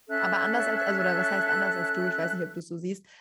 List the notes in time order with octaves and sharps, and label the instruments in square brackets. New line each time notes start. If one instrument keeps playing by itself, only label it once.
[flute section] C#4 A4 E5 F#6